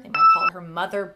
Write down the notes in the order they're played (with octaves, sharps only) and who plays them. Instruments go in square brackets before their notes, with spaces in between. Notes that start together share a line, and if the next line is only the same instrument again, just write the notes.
[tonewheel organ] E6